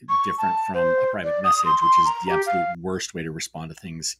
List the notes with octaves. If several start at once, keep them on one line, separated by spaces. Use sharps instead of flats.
C#6
A5
C5
D5
D#6
C6
C6
A#5
G4
F5